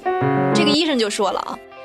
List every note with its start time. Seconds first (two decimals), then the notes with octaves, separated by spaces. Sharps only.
0.06 F#4
0.21 C#3
0.37 F#3
0.52 G#3